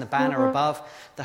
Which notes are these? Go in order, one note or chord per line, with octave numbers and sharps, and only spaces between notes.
C4
C4